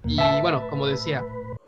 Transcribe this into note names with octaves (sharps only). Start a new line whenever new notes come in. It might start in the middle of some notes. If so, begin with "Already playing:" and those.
D#2 B2 A#3
A2 B4 E5 A5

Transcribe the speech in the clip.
Y bueno, como decía,